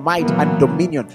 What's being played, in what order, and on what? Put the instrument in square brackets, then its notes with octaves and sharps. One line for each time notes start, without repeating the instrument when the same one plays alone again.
[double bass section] A#2 E3 F#3 A#3 B3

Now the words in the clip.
might and dominion